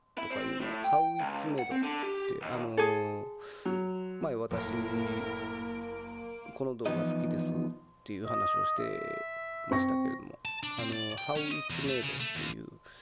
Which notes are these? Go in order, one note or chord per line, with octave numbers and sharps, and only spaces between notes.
E4
C4
A2
G5
C#2
F#5
C4
D3
G4
D#2
G#4 A4
F#3
F#1 A2 A#3 E4 A#4 D7
E3 F3 B3 D#4 D#5
D#5
E5
C4 C#6 A#6
A5
D4
C4
D5
G5
C#4
D#5
E2
A3
C#3
A3
D#2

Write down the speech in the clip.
とかいうの、How It's Made っ て、あの、前私、この動画好きですっていう話をしてましたけれども、あの、How It's Made っていう、